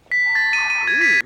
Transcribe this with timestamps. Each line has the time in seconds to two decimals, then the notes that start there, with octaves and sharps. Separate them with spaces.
0.12 B6
0.35 A6
0.53 D#7
0.70 D#7
0.88 G#6
1.01 B6